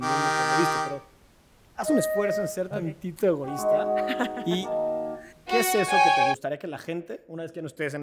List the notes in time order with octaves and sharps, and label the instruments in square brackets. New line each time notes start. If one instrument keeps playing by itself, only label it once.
[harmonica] D#3 G4
[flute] D#5
[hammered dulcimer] F#4 G4
G#3 D#4
F#4 G#4
D#3 A#3 A5
[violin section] F#4 F#5
C#5 G5 G#5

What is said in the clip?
mundo por lo visto, pero haz un esfuerzo en ser tantito egoísta. ¿Y qué es eso que te gustaría que la gente, una vez que no estés en